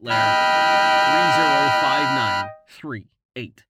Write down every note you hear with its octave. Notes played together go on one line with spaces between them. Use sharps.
D#5 G5 B5 F6 F#6